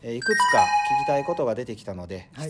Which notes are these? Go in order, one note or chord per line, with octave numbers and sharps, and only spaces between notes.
G6
A#6
B5
A#6
G#5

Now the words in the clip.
えーいくつか聞きたいことが出てきたので、はい。